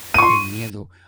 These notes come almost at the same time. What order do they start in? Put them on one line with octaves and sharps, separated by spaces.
D#7 C#6 C6